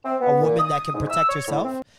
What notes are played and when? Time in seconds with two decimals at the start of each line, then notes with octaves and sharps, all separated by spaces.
0.05 C4
0.20 B3
0.42 A#2
0.60 D#6
0.95 G#2
1.10 E6
1.29 C#5
1.47 A2
1.64 C4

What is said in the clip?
a woman that can protect herself.